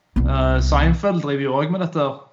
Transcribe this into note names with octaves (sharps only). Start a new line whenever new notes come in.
C2 B3